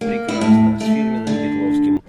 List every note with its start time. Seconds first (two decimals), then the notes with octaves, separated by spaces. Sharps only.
0.01 A#3
0.28 E4
0.41 A2
0.80 A3
1.27 D3